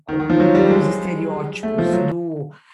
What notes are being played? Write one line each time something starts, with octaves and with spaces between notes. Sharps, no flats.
D#3
D#3
F3
F#3
G3
G#3
A3
F3
F#3